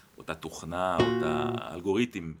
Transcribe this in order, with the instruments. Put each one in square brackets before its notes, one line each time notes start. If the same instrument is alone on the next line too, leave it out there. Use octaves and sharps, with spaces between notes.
[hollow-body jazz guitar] A#2 F#4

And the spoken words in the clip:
אותה תוכנה, אותה אלגוריתם.